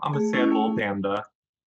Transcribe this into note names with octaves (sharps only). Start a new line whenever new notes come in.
A3 G#4
C#4 E4
A3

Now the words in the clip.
I'm a sad little panda.